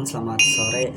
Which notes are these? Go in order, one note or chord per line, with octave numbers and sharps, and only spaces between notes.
D#7 F7